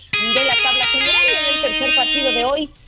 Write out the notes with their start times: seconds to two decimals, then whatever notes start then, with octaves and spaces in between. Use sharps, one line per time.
0.14 G#4
0.37 A#4
0.52 A#4
0.59 G#4
0.82 A#4
1.01 G#4
1.05 F4
1.28 D#4